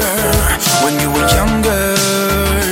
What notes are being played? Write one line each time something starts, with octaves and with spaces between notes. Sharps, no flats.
B3 E4 G#4
F4 A4 D5 F5
E4 B4 D5 F5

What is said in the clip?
when you were younger?